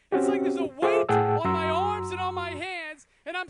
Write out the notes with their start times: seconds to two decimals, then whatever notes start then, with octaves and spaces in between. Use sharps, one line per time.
0.12 C4 C#4 F#4 G4
0.82 F4 G#4 A4 C5 E5 D6
1.09 A2 G#4 F#5 G5 A5 E6
1.45 F#2 F#4 A#5 C6 E6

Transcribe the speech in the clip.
And it's like there's a weight on my arms and on my hands, and I'm